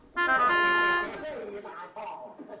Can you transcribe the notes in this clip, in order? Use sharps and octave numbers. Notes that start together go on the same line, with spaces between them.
F4
C4
B3
F4